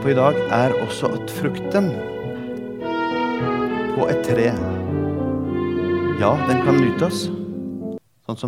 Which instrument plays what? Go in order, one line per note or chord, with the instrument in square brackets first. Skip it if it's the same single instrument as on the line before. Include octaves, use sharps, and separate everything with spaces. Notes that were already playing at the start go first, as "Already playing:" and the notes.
Already playing: [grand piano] A2 [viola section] B4
[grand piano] F#3
C#4
A3
[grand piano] A2 [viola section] B4
[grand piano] F#3
C#4
A3
B2
G#3
[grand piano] E4 [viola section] A#4
[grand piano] B3
[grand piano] B2 [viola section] G#4
[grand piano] G#3 [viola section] A4
[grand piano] E4 [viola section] B4
[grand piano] B3 [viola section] B4
[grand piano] F#2 [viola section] F#4
[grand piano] D3 [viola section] G4
[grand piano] C4
[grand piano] G3 [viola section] F4
[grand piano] F#2
D3
[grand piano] C4 [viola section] F#4
[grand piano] G3 [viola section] F4
[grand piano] G#2
F3
C4
A3